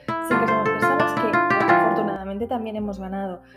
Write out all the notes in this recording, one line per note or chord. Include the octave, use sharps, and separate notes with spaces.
E4
G2 D3 A3 D4 F4
C5
A4
F4
D4
E4
F4
G4
E4
E3 G3 D4 F4